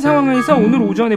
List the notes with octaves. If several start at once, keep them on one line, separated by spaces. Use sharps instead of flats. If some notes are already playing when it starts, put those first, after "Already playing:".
D3 F4 A#4 E6 G#6
D6 D#6 G#6 C#7
F3 F#3 D4 D#4